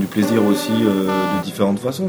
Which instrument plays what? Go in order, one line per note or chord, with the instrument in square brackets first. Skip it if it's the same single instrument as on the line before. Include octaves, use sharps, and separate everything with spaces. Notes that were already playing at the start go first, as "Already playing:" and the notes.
[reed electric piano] B3 G4 C#5 [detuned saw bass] D4
[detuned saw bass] F2 [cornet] D4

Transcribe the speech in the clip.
du plaisir aussi de différentes façons.